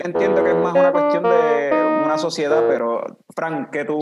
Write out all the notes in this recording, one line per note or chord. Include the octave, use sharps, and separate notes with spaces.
E2
C#4
D4
A#3
D#4
A#2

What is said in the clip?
entiendo que es más una cuestión de una sociedad, pero Frank, que tú...